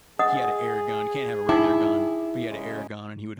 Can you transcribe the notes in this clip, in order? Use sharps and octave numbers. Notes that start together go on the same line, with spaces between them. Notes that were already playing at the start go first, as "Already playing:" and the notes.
G#4 D#5 F#5 D#6
D#4 E4 G5 D6
F#2 C#3 G#3